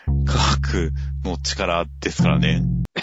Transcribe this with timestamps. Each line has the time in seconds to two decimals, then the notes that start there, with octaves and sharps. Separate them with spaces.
0.08 C#2
2.19 A#1 C3 F3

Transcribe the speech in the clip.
科学の力ですからね。